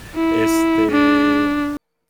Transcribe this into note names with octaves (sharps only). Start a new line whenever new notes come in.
E4
D4